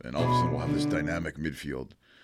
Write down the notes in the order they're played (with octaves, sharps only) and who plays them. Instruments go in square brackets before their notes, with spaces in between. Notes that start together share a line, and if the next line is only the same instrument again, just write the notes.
[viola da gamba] B2 [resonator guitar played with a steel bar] E3 B3 D4 G#4 C#5
[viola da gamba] D3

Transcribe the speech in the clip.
and all of a sudden we'll have this dynamic midfield.